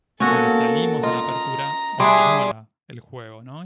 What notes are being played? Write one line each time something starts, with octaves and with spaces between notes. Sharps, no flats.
A#3 B3 C#4 F#4 A4 A#4
F4 D#5 A#5
G3 D4 G#4 E5 G#5 C6 D6 D#6